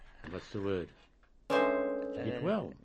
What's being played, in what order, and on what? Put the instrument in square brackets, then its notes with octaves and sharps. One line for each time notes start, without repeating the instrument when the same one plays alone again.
[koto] G#3 A3 C5 [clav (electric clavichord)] C#4 [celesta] D4 A4 B4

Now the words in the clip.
What's the word? To get well.